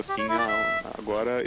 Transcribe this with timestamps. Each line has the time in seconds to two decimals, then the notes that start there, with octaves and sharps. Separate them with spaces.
0.09 G4
0.19 C#5
0.28 E4
0.38 D5
0.48 E5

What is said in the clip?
assim, ah, agora